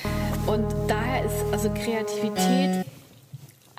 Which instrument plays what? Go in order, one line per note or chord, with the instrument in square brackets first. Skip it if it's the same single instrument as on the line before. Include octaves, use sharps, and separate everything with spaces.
[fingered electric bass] D#1 D#2 [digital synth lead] G#3
[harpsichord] F#3 F#4